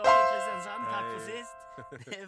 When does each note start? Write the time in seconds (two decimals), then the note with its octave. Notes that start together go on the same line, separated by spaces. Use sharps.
0.04 C5 E5 F5 C6